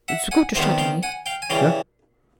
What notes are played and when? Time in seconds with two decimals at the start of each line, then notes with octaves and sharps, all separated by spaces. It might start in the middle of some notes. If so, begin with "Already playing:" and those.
0.08 E5 F#5
0.31 F#5 G#5
0.55 C3 D#3 G3 B3 F5 G5
0.79 F5 G5
1.03 F#5 G#5
1.26 F5 G5
1.42 G#5
1.50 C#3 E3 G3 F5 G5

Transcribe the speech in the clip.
Ist eine gute Strategie. Ja,